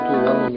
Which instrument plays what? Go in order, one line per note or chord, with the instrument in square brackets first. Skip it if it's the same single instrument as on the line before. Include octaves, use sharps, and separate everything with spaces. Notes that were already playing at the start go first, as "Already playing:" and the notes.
Already playing: [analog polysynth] B3 [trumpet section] E4 B4 D#5
[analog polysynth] A3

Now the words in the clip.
to uglavnom